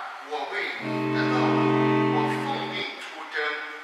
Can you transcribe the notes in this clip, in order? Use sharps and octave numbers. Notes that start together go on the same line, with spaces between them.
C3 A3 D#4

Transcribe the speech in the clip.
我为你的道路，我奉命出征，